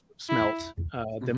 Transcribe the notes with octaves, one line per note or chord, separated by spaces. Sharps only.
E4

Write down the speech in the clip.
smelt, uh, the Mhm.